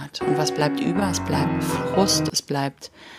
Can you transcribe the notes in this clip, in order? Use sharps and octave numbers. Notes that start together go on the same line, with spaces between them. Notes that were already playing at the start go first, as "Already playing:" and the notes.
C#2 F#4
C#3
F#1
F2 D#3
F1 B4
D#4
D#3